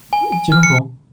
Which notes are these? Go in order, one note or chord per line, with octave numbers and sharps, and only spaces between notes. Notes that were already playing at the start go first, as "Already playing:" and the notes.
G#5
G#5
F6
C#7